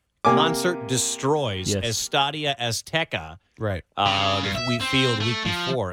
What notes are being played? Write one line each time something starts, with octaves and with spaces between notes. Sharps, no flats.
C3 A#3 G#5 D6
C#3
G2
E5
C4
A3
F3